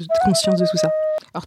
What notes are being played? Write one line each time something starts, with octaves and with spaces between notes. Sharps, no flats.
E5
F#5
E5
D#5
D#5
D#5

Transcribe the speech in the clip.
de tout ça. Alors,